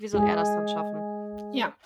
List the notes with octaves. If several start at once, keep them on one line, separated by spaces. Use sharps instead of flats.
G#3 G#4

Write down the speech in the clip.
wie soll er das dann schaffen? Ja,